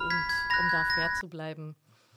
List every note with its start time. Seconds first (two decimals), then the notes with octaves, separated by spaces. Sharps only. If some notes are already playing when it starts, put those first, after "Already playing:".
Already playing: B5 F6
0.10 G#6 B6
0.29 G#6
0.50 B5 F#6 A#6
0.69 G#6
0.90 A#6